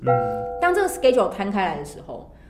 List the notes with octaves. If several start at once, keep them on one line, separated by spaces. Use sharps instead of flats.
B4 F5 G5 F6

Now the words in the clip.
嗯，当这个 schedule 摊开来的时候。